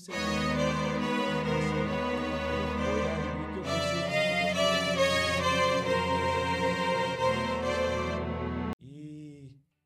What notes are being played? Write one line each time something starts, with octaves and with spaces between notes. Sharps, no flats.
D#2 D#3 G#3 B3 C#5 D#5
C5 D5
B4 C#5
A#4 C5
B4 C#5
C5 D5
F2 C#3 F#3 D5 E5
D#5 F5
D5 E5
C#5 D#5
C5 D5
A#4 C5
E2 B2 F#3 A3 A#4 C5
C5 D5